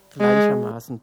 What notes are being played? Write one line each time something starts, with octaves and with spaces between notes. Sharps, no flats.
G#3